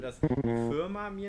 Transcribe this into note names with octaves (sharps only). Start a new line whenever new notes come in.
D#3
B2
C#3
A#2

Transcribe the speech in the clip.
dass die Firma mir